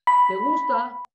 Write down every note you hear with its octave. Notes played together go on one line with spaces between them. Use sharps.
B5